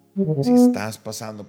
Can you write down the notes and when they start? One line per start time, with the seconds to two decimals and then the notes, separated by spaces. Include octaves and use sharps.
0.16 G3
0.25 D#3
0.35 C#3
0.44 B3